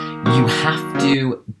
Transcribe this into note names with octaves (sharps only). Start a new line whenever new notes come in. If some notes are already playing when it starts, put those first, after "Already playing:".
Already playing: D#3 A#3 D#6
D#3 F#3 A#3 C#6
C#3 F#3 A#3